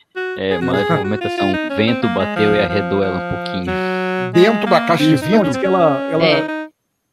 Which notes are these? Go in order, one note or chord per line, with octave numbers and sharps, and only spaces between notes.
F#4
G#4
F#4
G#4
F#4
F4
F4
D#4
C#4
C4
A#3
G#3
F3
F3
F3
F#3
G#3
A#3
C4
D#4
C#4
C4
C#4
D#4
D#4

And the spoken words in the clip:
É, uma leve movimentação. O vento bateu e arredou ela um pouquinho. Dentro da caixa Isso, de vidro? Não, diz que ela... ela é.